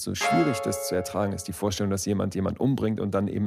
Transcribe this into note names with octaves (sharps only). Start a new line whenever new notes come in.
G#4 A4 C#5 F5